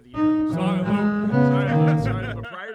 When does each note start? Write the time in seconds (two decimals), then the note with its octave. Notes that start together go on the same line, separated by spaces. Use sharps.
0.14 D#4
0.52 E3 F#3
0.84 G#3
1.31 C#3 B3
1.67 D#3 A#3
2.00 A1